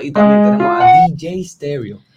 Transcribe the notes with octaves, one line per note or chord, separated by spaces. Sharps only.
G#3
F4
F#5